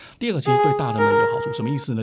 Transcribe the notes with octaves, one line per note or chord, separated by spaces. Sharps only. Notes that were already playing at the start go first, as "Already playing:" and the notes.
G#4
A#4